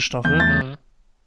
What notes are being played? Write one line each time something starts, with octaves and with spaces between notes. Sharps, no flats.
E2 G6
A3 A6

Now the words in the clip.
Staffel. Mhm.